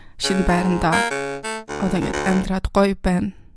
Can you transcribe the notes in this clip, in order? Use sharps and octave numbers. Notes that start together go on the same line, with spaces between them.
C#3
G#2
A#3
C#3
A3
D2
F#2
D2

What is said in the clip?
шинэ байранда одоо ингээд амьдраад гоё байна